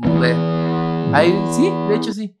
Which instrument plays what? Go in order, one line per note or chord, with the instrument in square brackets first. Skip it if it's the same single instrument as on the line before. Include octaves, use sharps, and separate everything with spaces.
[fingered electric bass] E3 B3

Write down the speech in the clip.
ve. Ahí, sí, de hecho sí.